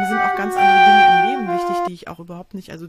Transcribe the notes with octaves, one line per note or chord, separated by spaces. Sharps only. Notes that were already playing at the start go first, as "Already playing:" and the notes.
Already playing: F#5
G4
F#4
G5
F4